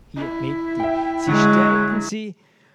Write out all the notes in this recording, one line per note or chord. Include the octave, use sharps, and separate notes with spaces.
E4
E5 G5
D3 F#3 G#3